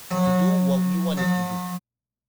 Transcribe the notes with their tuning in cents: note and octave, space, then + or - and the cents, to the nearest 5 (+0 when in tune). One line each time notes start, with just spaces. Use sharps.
F#3 -25
F#3 -45